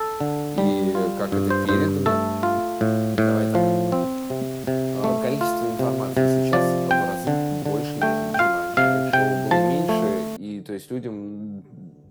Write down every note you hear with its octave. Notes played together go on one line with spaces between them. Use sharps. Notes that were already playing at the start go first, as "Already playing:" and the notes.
Already playing: A4
D3
G3
F4
G2
C5
G2 C5
A3 A4
F4
A2
A2
F3
C4
C3
C3
A3
F4
C3
C3
F3 D5
C4 G5
D3
D3
A3 G5
G5
F4 F5
C3 F5
C3 G5
F3 A5
A3